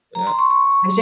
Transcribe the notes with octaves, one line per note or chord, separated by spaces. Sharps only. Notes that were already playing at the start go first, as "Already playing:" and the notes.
A#5
C6
C#6
C#6